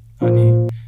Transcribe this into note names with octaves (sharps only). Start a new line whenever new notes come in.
A#2 F3 A#3 F4 C5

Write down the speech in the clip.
अनि